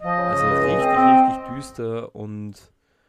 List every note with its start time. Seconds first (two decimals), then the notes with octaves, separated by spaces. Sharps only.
0.02 F3 D#5
0.17 C#3
0.33 C#3
0.49 C#2
0.64 G#3
0.79 C4
0.95 C4